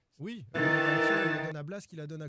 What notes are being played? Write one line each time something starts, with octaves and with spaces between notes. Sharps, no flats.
D#3 E3 A6